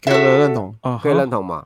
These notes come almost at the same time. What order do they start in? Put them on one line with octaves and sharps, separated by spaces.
E5 F#4 A4